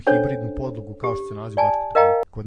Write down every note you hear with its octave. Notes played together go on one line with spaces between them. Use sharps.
C#4 D4 A4 C5 C#5
G4
D5 G#5 A5
A#4 D#5 F5 G5 A#5